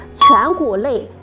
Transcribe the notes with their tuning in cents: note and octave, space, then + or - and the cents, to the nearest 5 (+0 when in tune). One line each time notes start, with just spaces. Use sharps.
C#6 +15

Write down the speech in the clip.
全谷类